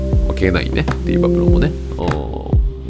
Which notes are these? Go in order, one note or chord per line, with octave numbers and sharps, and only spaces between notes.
F3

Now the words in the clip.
K9 ね、T バブルもね。うん。